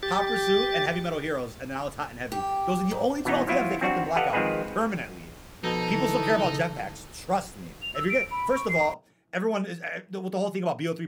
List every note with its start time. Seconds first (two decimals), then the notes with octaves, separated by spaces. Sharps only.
0.03 G4 A6
2.32 G4
2.91 G#2
3.25 B2 E3 B3 D#4
3.47 F3 F#3 E4 F4
3.81 C4 D4 F#4
4.16 G4 A4 B4 D#5 F5 F#5
4.33 D#3 F3 G#3 C4 G#4 B4
5.64 B2 F3 D#4 A4
5.92 D3 E3
6.45 C#3
7.82 F7
7.95 E6
8.10 D7
8.31 B5
8.56 C#6
8.69 C7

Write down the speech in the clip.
Hot Pursuit and Heavy Metal Heroes, and then now it's Hot and Heavy. Those are the only two LTMs they kept in Blackout permanently. People still care about jetpacks. Trust me. If you're getting, first of all, everyone is uh, with the whole thing about BO3